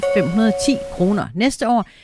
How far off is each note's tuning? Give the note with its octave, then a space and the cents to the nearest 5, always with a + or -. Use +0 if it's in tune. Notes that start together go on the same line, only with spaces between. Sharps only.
C#5 +0 F#5 -25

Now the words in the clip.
510 kroner næste år.